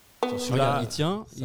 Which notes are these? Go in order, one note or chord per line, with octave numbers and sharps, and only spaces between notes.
B3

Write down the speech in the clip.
Sur celui-là. il tient,